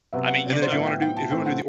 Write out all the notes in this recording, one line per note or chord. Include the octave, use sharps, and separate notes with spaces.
C3 F#3 B3 E5
F#5
D5
C5
A2 F#3 B3 E5
G5
G5
A5
A2 E3 A3 C4 G5
F#5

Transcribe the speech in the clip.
I mean, and then if you want to do if you want to do the